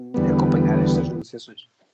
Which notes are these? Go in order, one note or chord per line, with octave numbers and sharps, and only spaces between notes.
E2 D3 G3 B3